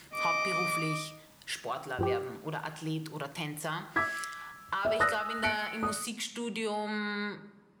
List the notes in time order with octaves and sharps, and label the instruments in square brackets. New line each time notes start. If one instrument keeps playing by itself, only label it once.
[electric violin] D#5 D6
[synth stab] G2 F3 G4
[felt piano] D6 E6 G#6 B6
E5
D#6 E6 F#6 A#6
F#6 C#7 D7
D#6